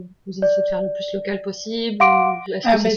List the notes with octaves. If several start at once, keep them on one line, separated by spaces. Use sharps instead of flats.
D5
F5 F#5 C6 D6 D7